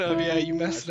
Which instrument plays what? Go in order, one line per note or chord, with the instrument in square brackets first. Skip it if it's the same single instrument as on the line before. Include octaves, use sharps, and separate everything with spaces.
[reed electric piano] C#2 E4